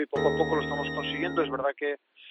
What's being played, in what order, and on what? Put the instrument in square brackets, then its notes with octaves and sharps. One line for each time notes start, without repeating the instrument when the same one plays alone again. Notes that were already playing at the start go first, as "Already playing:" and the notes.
[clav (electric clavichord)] D#2 [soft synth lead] C#4 [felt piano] G#4 A4 [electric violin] A#6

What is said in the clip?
Y poco a poco lo estamos consiguiendo. Es verdad que